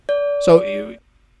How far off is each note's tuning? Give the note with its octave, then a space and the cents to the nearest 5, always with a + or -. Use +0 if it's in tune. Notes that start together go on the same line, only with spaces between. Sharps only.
D5 -30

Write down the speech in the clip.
So you